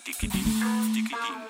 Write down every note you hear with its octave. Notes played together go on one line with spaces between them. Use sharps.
G#3
F#3
A3